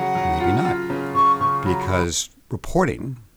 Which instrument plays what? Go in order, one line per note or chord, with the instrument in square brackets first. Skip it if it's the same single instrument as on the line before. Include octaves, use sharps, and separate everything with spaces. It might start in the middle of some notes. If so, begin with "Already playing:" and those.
Already playing: [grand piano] C#3 F#3 [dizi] F#5
[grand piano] F#3
F4
F4
C#3
[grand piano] C#3 [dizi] C#6
[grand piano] C#3 [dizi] C#6
[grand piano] F#3 [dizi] B5
[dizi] A#5
B5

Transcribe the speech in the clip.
Maybe not. Because reporting,